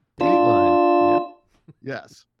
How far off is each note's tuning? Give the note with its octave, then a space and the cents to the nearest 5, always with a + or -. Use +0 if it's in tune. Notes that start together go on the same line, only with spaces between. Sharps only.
D4 +0 F4 +0 E6 +0